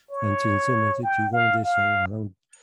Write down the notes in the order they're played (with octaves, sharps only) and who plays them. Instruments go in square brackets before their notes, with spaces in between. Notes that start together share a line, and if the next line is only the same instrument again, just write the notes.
[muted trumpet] C#5
G5
F5
F5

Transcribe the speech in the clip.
很谨慎的去提供一些想法，让